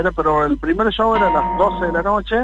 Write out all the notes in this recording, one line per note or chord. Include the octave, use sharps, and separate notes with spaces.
C2 F3 F#3 F5 A#5 B5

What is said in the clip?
era, pero el primer show era a las 12 de la noche